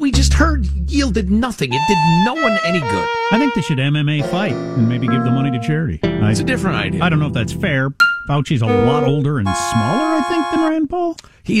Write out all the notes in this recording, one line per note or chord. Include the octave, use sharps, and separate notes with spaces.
C#2
A5
E5
A#4
A2 D#3 F3
A1 A#2
A#3
F1 E3 G3
F6 F7
B3 A#4
F4 G#5 C#6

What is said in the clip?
we just heard yielded nothing. It did no one any good. I think they should MMA fight and maybe give the money to charity. It's a different idea. I don't know if that's fair. Fauci's a lot older and smaller, I think, than Rand Paul. He